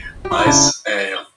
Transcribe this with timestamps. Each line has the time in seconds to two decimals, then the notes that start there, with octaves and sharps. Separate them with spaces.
0.25 G4
0.31 F4
0.39 E4
0.46 C#3 D4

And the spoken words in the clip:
Mas é,